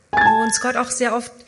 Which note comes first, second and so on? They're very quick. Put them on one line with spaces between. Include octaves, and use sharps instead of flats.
G#5 A6 G#6 A5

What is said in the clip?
wo uns Gott auch sehr oft